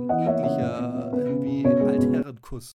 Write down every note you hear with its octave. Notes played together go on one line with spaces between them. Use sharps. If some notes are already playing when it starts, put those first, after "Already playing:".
Already playing: B3
E3 D#5 F#5
A#3 C#5 E5
C#3 C#5 E5
A#2
B3
B3
B3 B4
C#3
C#3
B2 C#5
G#3
B2